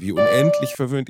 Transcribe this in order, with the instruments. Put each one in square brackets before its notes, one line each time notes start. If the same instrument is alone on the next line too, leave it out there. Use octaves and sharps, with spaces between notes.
[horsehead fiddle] D5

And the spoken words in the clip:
Wie unendlich verwöhnt.